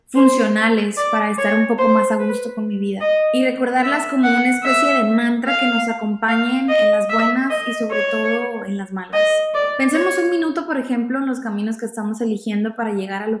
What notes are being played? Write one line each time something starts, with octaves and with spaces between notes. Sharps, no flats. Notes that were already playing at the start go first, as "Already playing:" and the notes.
C5
D5
C#5
C5
B4
D#5
E5
F#5
E5
F5
F5
D#5
E5
D#5
C#5
D#5
D5
C#5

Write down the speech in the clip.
funcionales para estar un poco más a gusto con mi vida. Y recordarlas como una especie de mantra que nos acompañen en las buenas y sobre todo en las malas. Pensemos un minuto, por ejemplo, en los caminos que estamos eligiendo para llegar a lo